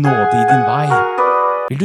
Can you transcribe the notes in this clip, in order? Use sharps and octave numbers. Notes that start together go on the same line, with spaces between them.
G#4 F#5 G#5
F#5 G#5
F#4 A#4
B4 D5 D#5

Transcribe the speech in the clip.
nåde i din vei. Vil